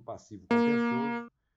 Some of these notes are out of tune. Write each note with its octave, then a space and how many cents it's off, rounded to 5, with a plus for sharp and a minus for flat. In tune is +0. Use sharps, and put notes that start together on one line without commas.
A#3 +15